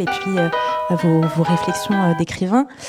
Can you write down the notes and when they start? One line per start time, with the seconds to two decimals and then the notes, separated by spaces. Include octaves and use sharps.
0.07 G4 F#5
0.37 G5
0.52 B4 D#5
0.68 E5
0.99 D#4
1.23 E5
1.45 G#4 B4 D#5 F5
1.69 G5
1.91 E4 G5